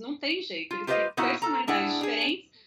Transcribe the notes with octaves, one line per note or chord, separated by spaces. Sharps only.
F4
F4 G4 B4 C5 D#5 F5
A#2 A#3 B3 D#4 E4 F#4
A4 A#5
A2 D4 E4 G#4 F#5
D4 G#4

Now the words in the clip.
Não tem jeito, eles têm personalidades diferentes,